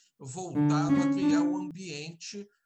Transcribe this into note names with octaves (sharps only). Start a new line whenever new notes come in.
D3
C#4
D4